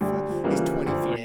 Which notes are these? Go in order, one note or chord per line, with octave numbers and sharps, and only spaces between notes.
D2 G3
F3
C#3 E3 G3 A#3
F3
D2 F3